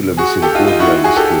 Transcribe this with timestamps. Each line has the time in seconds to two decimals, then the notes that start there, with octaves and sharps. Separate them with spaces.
0.17 F#4 G#4
0.42 G4 A4
0.55 D#4 F4
0.67 D#4 F4
0.79 E4 F#4
1.04 F#4 G#4
1.16 G4 A4